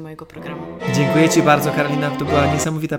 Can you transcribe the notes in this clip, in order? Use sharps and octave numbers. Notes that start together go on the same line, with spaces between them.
E2 F3
F3 F#3 A4 A#4 E5
D3 C4
F2 D#3 C4 G4 D#5 F5